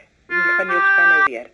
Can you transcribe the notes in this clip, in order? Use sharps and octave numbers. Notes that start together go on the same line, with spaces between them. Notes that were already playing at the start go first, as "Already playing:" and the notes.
F4
G4